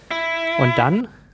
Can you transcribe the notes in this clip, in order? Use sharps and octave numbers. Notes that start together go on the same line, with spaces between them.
E4